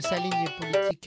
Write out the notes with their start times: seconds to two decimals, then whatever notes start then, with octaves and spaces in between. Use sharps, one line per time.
0.04 E4
0.17 G4
0.31 G4
0.46 F#4
0.62 A3
0.73 G3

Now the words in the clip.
sa ligne politique